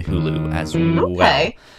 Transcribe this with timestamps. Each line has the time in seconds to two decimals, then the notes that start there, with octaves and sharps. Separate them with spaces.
0.07 D#2
0.74 E3